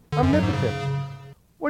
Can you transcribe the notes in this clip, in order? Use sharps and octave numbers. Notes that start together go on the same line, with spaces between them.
D3
F#2
F#3
G#2
C#3